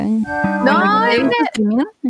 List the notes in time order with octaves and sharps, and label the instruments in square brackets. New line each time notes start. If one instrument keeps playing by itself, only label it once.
[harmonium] D4 [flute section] F#5 G6
[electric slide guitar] G3 D#4
[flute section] G4 B5 D#6
[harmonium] C#3 C4 D4
[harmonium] G#3 B3 D#5 [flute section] A#4 D#6 G#6
[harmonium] A#2 D#3 A3 [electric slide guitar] E4 F4 B4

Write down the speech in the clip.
¿eh? No, Bueno, ¿te he visto streamear?